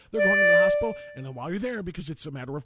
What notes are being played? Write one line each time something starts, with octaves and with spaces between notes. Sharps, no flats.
D5